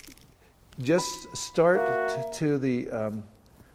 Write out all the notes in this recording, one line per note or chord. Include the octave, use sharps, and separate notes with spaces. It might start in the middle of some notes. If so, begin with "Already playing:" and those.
B5
A#3 F#4 E5